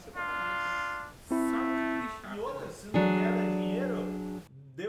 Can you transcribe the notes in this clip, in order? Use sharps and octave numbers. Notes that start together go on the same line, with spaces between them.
D4 F4
A3 C4 E4
F#3 D4 G#4